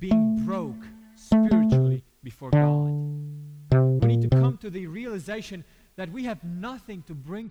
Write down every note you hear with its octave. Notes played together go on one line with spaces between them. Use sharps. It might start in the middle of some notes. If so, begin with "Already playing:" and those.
A3
A3
A3
C3
D3
C3
A#2
C3